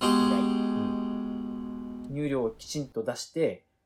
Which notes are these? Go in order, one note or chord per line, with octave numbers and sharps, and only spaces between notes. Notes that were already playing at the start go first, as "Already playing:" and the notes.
B2 G#3 G4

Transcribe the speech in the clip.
いない。うん。乳量をきちんと出して、